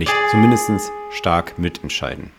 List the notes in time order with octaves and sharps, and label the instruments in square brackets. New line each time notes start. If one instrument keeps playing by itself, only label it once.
[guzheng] G#4 D5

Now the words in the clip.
nicht. Zumindest stark mitentscheiden.